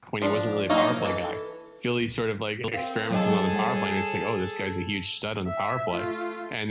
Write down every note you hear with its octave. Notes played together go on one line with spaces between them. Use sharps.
F3 D4
F3 F#3 A#3 D#4
E3 A4
C4 A#4 F5
F#3 G#4 A4 C#5 D#5
G3
E5
A3 F4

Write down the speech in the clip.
point, he wasn't really a power play guy. Philly sort of like experiments him on the power play, and it's like, oh, this guy's a huge stud on the power play. And